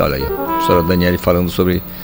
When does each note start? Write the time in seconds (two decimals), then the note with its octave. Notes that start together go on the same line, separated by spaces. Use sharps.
0.20 A#4
0.29 G4
0.38 C#4
0.47 E4